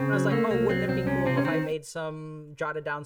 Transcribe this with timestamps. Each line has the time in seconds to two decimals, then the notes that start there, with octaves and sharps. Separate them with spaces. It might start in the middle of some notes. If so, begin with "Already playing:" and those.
Already playing: C#3 C4
0.13 F#3
0.32 A3 A#3
0.50 C2 A#3
0.69 F#3 C4
0.88 C2 C4
1.07 C3 C#4
1.26 C3 C4
1.37 C#4
1.44 D#3 C4